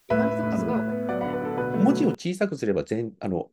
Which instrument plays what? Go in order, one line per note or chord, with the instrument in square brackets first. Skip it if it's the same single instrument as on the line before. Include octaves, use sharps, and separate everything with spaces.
[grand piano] A2 B4 E5
A2
A2
A2
A2
B3
F#3 D5 F#5
D3 F#5 B5
B4
D3 A4
B2 B4
A3
F#3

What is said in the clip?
言わんとことすごいわかりますね。文字を小さくすれば全、あの、